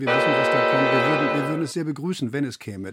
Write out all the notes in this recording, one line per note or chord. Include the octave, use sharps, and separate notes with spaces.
A#2 G4 A4 B4 C#5 D#5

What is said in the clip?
Wir wissen, was da kommt. Wir würden, wir würden es sehr begrüßen, wenn es käme.